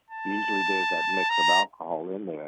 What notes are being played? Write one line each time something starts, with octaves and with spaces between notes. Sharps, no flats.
A5
A#5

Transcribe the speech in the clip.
usually there's that mix of alcohol in there.